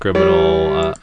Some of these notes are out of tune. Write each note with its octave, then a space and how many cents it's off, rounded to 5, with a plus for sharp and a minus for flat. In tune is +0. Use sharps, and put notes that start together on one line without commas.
G3 -10 C#5 +45